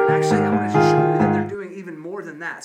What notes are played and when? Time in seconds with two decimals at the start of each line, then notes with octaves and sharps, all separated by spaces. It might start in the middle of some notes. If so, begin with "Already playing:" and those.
Already playing: G4 A#4
0.08 D#3
0.31 G#2
0.52 G#2
0.74 D#3 F4 G#4
0.98 D#3
1.20 G#2